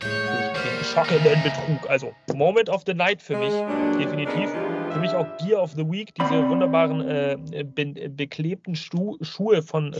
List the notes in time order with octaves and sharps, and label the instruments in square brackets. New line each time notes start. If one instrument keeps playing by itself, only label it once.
[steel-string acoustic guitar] A2 G#3 [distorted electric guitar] C#5 [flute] G6
[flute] F#5
[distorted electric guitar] G3 [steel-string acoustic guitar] A#3 C5 [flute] F6
[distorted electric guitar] C#3 D#4
[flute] E5
[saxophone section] G#3
G2 A#2 F#3 D4
C#3 B3 D4 D#4 A#4 B4
G2 E3 F3 G#3 F4 G4
G2 E5
[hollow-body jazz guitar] C4 D5 F#5 B5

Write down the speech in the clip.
durch den schockenden Betrug. Also Moment of the Night für mich, definitiv. Für mich auch Gear of the Week, diese wunderbaren äh, be beklebten Stu Schuhe von